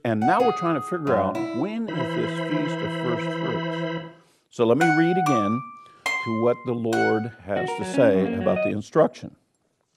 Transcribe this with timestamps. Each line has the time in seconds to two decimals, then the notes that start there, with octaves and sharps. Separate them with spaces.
0.22 F#5
0.40 G#4
1.07 F#2
1.35 E4
1.88 E3 E4 C5 B5
4.81 F#5
5.26 D6
6.06 C6
6.93 F#5
7.57 F#4
7.68 A#4
7.82 F#3
7.94 C#4
8.13 F#2
8.26 A#3
8.41 F#3
8.56 D#5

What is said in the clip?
And now we're trying to figure out when is this Feast of First Fruits? So let me read again to what the Lord has to say about the instruction.